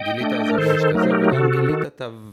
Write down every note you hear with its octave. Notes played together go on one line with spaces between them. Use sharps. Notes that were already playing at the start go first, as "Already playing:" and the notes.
Already playing: D#5 G5
A3 D4
A#4
D#3 A4 C5
F#3 A3 D#4 A#4
C5
G4 A#4
C3 F#4 A4
D#3